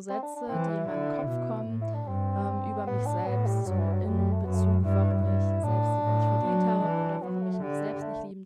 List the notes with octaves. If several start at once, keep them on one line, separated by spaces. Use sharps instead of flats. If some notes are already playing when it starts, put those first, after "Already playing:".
C4
D4
D4
E3 C4
E4
D3
B2
A2
E4
D4
G2 C4
A2 B3
D4
A2 B3
G3
G2 F#3
E3
F#3
F#2 G3
G3
A3
F#2 B3
A3
A3
G2 E4
G2
A2 D4
A2
F#3
E3
F#3 B3
A3
A3
D3 G3
G3
A3